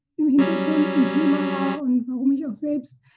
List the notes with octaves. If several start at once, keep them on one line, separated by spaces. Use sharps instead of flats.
F#3 G3 C#4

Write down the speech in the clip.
im Hintergrund ein Thema war und warum ich auch selbst